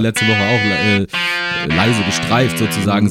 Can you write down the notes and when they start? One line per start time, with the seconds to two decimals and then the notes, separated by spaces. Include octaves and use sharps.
0.17 B3
1.14 F3
1.70 E2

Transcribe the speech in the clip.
letzte Woche auch äh, leise gestreift sozusagen, mhm.